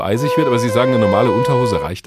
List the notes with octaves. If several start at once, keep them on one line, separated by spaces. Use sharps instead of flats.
B4
C5
B4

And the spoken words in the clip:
eisig wird, aber Sie sagen, eine normale Unterhose reicht